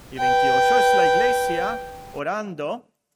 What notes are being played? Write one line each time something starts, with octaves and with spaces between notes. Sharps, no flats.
B4 G5